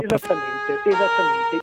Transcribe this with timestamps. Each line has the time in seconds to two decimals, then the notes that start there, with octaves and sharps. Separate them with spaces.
0.23 G#4
0.91 A#4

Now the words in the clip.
Esattamente, esattamente.